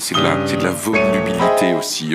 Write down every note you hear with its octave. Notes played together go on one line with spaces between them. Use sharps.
G2 C#3 D#6 G7
D#1 A3 C#5 C#7 D#7
G#4 C5 D#5 E5 G5 B5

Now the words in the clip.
c'est de, la, c'est de la volubilité aussi.